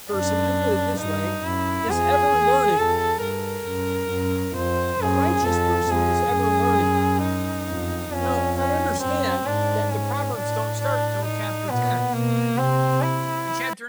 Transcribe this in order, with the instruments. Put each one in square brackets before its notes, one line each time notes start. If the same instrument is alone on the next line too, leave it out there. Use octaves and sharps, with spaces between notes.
[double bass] F#2 [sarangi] D4
[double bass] G2 [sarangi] D#4
[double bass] F#2 [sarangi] E4
[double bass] F2 [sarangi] G#4
[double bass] E2
[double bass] F2 [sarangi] A4
[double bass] G2 [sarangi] A#4
[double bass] F#2
F#2
[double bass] F2 [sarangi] C5
[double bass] F#2 [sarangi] G#4
[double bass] F2 [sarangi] A4
[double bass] F2 [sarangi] G#4
[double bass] F#2
[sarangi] D#4
[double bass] F2
[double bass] F2 [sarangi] C#4
[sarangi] C#4
[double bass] F#2 [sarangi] C4
[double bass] G#2 [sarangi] D4
[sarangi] C#4
[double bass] A2 [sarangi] D4
[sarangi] D4
D#4
[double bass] A#2 [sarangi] B3
[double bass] B2 [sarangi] A#3
[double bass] C3 [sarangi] C4
[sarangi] E4